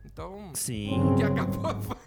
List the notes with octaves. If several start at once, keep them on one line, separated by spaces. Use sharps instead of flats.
G1 C#3 F#3 C4
G#2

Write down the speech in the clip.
Então. Sim. Que acabou.